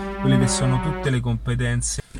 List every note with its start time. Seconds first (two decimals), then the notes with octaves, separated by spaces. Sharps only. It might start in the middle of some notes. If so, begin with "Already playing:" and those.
Already playing: G3
0.40 F#3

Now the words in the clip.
quelle che sono tutte le competenze